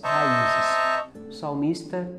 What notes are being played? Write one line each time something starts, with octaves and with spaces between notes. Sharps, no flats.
C5 D#5 E5 A5 A#5 C#6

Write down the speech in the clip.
raízes. O salmista